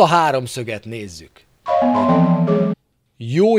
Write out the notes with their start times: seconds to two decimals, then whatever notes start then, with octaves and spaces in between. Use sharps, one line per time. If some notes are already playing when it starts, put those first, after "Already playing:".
1.66 C#5 D#5 F5 B5 C#6
1.82 B3
1.95 C#5 E5 A5 B5 C6
2.08 E3 F3 C4 A4 D#5 G5
2.46 F#3 G#3 G#4 C#5 D6